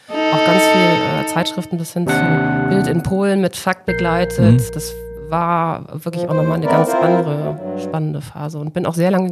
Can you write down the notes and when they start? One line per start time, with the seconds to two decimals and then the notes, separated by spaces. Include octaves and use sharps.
0.12 D#4 A4
2.06 D#2 C3 D4 F#5
3.88 A#1 A#4 G6 C7
6.10 F3
6.29 D#2 C5
6.64 A3 B3 C4 A#4 B4 D5
6.85 C4 E4 F4 A#4 C5
7.38 F#3 A3
7.55 G2 F#3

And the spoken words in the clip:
Auch ganz viel äh, Zeitschriften bis hin zu Bild in Polen mit Fakt begleitet. Das war wirklich auch nochmal eine ganz andere spannende Phase und bin auch sehr lange